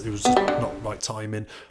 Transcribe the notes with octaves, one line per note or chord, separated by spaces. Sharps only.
B3
G3
D3